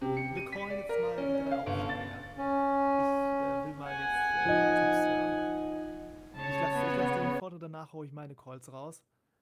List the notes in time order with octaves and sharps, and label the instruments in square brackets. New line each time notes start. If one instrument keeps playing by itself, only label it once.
[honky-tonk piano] C3
C#7
D#7
B6
D5
A#4
C#4
C#4
F5
G1
A6
[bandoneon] C#4
[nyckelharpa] F#5 G#5
[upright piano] F3 D#4
[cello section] C#3 C#5 [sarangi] A5
[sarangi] B3